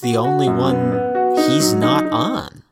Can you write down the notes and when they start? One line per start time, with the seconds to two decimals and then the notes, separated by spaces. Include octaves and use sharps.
0.02 F#4
0.24 F#4
0.47 F#2
0.70 B3
0.92 B3
1.15 F#4
1.37 D#4
1.60 F#3
1.82 D#4
2.05 D#4